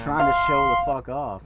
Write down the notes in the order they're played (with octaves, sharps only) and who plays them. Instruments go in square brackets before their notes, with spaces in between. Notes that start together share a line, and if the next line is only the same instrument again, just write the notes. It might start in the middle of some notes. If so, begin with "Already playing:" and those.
[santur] F5 [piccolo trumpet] C6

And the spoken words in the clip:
trying to show the fuck off.